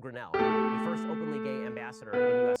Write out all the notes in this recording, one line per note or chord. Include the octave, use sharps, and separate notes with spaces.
G4
A3 A4
B3 B4